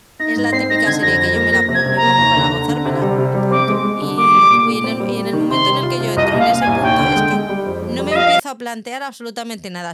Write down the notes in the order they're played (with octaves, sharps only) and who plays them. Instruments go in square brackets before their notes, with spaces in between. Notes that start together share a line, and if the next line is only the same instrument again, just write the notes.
[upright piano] D#4 [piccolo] A#6
[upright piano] G#2 [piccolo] A#6
[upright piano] C4 [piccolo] C7
[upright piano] D#4 [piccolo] A#6
[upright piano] D3 [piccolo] G#6
[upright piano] F2 [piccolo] A#6
[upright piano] F2 [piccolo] A#6
[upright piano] A#3 [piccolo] A#6
[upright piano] A#3 [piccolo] A#6
[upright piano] C3
[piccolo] G#6
[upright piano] C3
[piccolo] A#5
[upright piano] A#3
D#2
D3
D3
D3
C3
G3
C3
G3
[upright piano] C4 [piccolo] D6
[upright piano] G#3
G#3
D3
[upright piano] A#3 [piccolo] D6
[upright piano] G3
A#2
A#2
C4
G3
G3
D#3
[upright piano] C3 [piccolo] C6
[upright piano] G3
F4
C3
[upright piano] C2 [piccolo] D#5
[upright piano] A#2
[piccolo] F5
[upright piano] A#2
[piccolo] G#5
[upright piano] C2
[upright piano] D#2 [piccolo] G5
[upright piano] D3
G#3
G#3
G3
F2
F2
G3
[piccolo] D#5
[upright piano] F3 [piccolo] F5